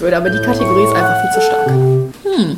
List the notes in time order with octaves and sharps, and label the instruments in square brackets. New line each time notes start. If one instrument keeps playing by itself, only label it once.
[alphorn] A2 [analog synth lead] G6
[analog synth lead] C#6
F#5
[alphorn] A4
[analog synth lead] C3 [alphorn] G4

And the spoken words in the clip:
würde, aber die Kategorie ist einfach viel zu stark. Hm.